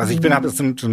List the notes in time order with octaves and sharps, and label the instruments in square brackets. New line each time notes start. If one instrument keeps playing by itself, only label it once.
[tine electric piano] F#3
E3
C4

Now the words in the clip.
Also ich bin habe so,